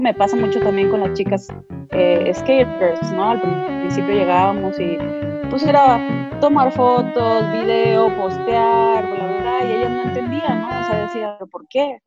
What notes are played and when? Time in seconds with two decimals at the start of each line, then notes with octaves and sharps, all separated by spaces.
0.17 G1 G4
0.39 F#2 D3
0.61 G1
0.82 F2 C3
1.04 E2
1.26 B2 G3 B3
1.48 F#1
1.70 F2 C#3
1.92 A1 D4
2.13 G2 D3 F#3
2.36 F1 E4
2.58 D#2 D#3 G#3
2.79 G2
3.01 D#3 G3 A#3
3.24 D2 F#4
3.45 D3 F3
3.67 D2 C#4
3.90 C3 F3
4.12 A1
4.34 A2 E3
4.55 F1 D4
4.78 E2 B2 F#3
4.99 A1
5.22 G#2 D#3
5.43 C#2 C#4
5.65 C3 E3 G3
5.87 C2
6.09 C3 F3 A#3
6.31 A#1 D#4
6.53 A#2 F#3
6.75 G#2
6.97 E3 G#3 C4
7.18 G#2 E4
7.40 D#3 G3
7.62 D2 G4
7.84 C#3 F3
8.06 F#1 F#4
8.28 F2 C#3
8.50 F#1 G4
8.72 F#2 C#3
8.94 F#2 F#4
9.17 D3
9.20 F3
9.38 A#1
9.60 A#2 G3
9.82 G#1
10.04 F#2 C#3 F3
10.25 G#2 E4
10.48 F3 A3 D4
10.70 G1 F4
10.91 F2 C3 E3